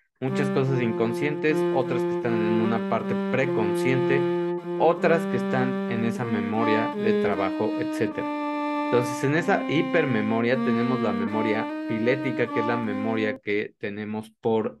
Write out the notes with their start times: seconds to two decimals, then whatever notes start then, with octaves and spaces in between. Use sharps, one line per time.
0.29 G3
0.68 F3
1.46 F3
1.86 F3
2.26 F3
2.64 G3
3.04 G3
3.44 F3
4.61 F3
5.01 G3
6.18 A#3
6.58 D4
6.97 G#3
7.36 D#4
8.15 D4
9.34 C4
10.52 A#3
11.30 D4
11.69 D#4
12.48 D4
12.87 C4